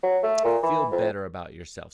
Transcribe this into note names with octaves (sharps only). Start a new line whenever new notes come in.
F#3
A3
A#2
E3
F2